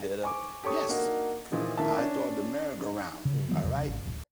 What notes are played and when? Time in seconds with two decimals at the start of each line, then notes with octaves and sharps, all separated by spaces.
0.23 G#5 C#6 D6
0.64 G4 A4 C#5 C#6 D#6
0.89 A#3 D4 D#4 F#4
1.52 A#2 E3 F3 D#4
1.77 A2 D#3 A#3 E5 A5
1.97 C#4 D4
3.25 C#3
3.49 D#3 G3 B3
3.63 B1 E2 C3 F#3
3.77 C#3
3.88 G#1
4.06 D1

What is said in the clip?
made that up? Yes. I thought the merry-go-round, Mm-hmm. all right?